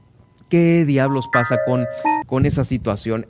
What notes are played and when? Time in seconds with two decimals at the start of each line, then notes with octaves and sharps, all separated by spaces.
1.07 A#5
1.33 D#6 F6 G6 A6 B6
1.51 C#5 D#5
2.04 D#4 A5 A#5 A#6 D#7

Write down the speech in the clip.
qué diablos pasa con, con esa situación.